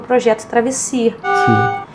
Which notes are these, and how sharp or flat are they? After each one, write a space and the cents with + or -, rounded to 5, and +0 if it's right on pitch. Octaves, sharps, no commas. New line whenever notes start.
G4 +20 F#5 -5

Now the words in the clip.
projeto Travessia. Sim.